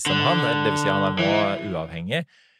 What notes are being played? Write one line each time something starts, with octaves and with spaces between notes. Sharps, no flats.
D3
E3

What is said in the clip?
som han, det vil si han er nå uavhengig,